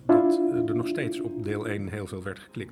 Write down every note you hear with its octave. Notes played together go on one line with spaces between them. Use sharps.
D4 E4 F4